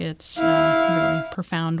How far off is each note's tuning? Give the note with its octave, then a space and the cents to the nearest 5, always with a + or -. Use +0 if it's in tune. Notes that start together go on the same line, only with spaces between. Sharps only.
E4 -10 F5 +0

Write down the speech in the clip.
it's uh, really profound